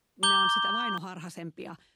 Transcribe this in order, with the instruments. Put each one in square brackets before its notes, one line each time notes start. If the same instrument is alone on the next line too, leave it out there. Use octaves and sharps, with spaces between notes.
[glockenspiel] A#5 D6 G6 G7